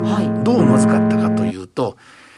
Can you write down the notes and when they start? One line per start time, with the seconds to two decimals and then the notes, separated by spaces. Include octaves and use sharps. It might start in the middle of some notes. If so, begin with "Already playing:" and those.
Already playing: A2 F3 G#3
0.58 A2 F3 G#3